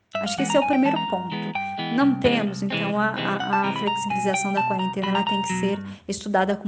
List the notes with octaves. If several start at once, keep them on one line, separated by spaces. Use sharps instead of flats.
G2 E5
F5
E3 G#3 B3 F#5
A#5
G2 G#5
G5
E3 G#3 B3 A5
A#5
G2
E3 G#3 B3
G2 G5
E3 G#3 B3
C2
C3 E3 G#3 C4
C2
C3 E3 G#3 C4
C2
C3 E3 G#3 C4
C2 F#5
A5
C3 E3 G#3 C4 A#5
B5
C2 A#5
B2 F#3 G#5
C2 G5
B2 F#3 A5
C2 A#5
B2 F#3 B5
A#5
C2 A#5
B2 F#3
G2